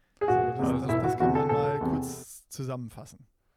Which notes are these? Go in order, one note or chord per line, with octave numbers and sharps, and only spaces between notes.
G#4
E1 F#4
E2 C3
E1 E4
F#4
E2 C3 F#4
A4
E1 A4
E2 C3